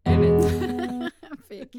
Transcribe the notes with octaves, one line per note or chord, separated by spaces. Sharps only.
E2 B2 G#3 B3